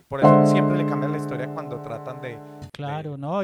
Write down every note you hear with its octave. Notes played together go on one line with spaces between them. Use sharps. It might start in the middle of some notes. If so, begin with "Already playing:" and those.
D3 G#3 C5 E5 F#5 C6